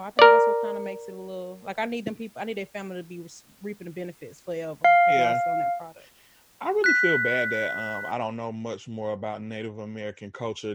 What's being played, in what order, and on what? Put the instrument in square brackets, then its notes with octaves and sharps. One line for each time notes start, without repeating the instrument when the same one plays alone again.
[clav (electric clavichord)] A#4 D5
[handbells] F5
[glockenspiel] F#6 B6